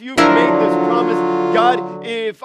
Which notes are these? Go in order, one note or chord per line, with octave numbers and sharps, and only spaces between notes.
D3 F3 F#3 D4 E4 F4 A#4